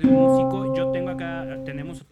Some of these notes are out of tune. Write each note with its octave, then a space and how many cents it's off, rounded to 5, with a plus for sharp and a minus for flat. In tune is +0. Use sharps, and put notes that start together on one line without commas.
C4 +20